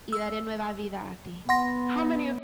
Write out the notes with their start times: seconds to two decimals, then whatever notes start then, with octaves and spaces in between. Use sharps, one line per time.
0.13 E6
1.49 B3 F#5 C6 A#6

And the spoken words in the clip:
y daré nueva vida a ti. How many of